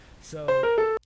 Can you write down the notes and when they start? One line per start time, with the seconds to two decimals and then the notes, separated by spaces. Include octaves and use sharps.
0.48 C5
0.63 A#4
0.78 A4